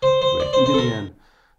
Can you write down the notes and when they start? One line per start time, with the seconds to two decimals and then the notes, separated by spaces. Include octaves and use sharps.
0.03 C5
0.22 C5
0.40 D5
0.53 C5
0.66 C5
0.74 A4
0.78 A#4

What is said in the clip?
projekt. Ugyanilyen